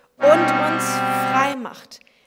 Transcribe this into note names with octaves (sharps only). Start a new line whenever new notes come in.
B2 G3 C4 C#4 D#4